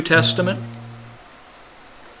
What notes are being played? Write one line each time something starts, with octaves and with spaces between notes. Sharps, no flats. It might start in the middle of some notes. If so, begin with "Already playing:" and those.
A#2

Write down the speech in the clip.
Testament?